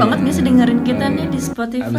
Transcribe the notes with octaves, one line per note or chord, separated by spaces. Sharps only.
E2 D#3 F#3 C#4